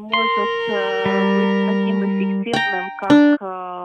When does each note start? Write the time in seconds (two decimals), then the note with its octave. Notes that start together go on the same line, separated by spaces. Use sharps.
0.13 A#4 C6
1.06 G3
2.53 G5 A#5
3.10 D4